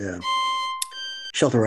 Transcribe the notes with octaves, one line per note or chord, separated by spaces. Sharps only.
C6
G6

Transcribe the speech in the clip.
uh, Shelter